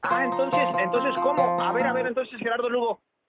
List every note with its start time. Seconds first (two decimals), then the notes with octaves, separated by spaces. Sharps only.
0.04 C#5
0.10 F3 C5
0.32 D#4
0.53 F3
0.74 F3
0.95 C4
1.16 F3
1.37 F3
1.58 D#4
1.80 A#2 A#4